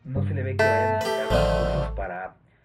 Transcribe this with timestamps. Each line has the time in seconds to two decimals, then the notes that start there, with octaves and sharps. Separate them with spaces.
0.16 G2
0.59 A3 E4
1.01 G4 B4
1.30 A1 D3 D#3 F3